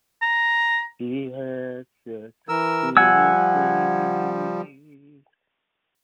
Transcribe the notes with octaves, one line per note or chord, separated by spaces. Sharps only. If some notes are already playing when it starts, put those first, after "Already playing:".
A#5
E3 A#4 E6
F3 G3 F#5 G#5 E6